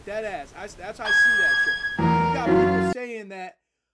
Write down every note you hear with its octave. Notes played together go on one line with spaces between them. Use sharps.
G#6
E2 A#4
F#2 E3 F#3 F4